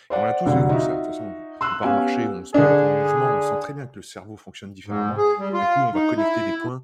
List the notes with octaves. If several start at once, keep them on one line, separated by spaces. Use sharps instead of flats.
C5 D5 F#5
F1 D3 F#3 F#5
D#4 F4 F#4 E5
C6 E6 F#6
B3 C#4 G4 F5 G#5
D3 D4 G#4
G#2
G#4
G3
F4
D#4
E4